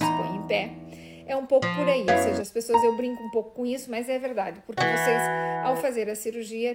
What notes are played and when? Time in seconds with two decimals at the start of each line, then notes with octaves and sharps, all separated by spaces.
0.01 E2 D#4 A#5
1.62 F3
2.08 F#2 B3 E4 C#5 F5
2.74 A#5
4.77 E3 F#4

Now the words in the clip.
se põe em pé, é um pouco por aí. Ou seja, as pessoas, eu brinco um pouco com isso, mas é verdade, porque vocês, ao fazer a cirurgia,